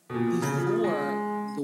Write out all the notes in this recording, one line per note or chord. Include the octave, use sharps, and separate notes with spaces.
B2
A#2
B2
C#3
F3
F3
G#3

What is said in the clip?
before the